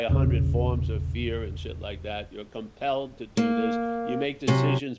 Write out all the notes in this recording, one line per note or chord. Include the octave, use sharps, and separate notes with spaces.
E1 A#1 C#3
A#3
C3 F#3 C#4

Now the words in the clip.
a hundred forms of fear and shit like that. You're compelled to do this. You make decisions